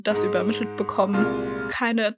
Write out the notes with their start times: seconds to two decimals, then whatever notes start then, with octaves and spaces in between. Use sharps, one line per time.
0.10 G#2 G#3 D#4
1.13 C2 A#2 G#3 F4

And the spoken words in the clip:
das übermittelt bekommen, keine